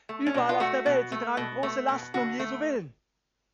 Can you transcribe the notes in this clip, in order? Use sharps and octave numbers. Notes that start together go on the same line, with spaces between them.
A3
C#4
B2 D4
F4
A3 F#4
B2
A3
B2
A3
B2
D3 F#4
A3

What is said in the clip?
überall auf der Welt. Sie tragen große Lasten um Jesu Willen.